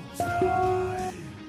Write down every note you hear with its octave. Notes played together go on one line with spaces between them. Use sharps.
F5
F#4